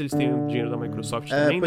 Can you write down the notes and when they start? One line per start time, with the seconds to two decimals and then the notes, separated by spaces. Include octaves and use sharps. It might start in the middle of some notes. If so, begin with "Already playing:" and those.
0.12 D3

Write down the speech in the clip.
Eles têm o dinheiro da Microsoft É, também, né?